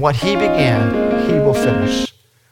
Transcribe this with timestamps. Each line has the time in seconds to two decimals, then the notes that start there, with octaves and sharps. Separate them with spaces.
0.22 C#4
0.35 F4
0.40 D#4
0.58 C4
0.75 A#3
0.94 G#3
1.11 A#3
1.28 G#3
1.55 A#3
1.62 C4
1.69 A#3
1.82 C4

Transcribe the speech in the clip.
what He began, He will finish.